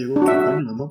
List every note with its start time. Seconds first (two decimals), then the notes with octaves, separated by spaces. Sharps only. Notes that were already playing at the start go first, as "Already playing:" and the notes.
0.16 D4
0.22 F#4
0.28 E5